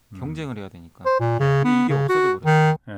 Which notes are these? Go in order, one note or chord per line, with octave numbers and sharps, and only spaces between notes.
C5
A#2
C#3
B3
C#3
F#4
D#3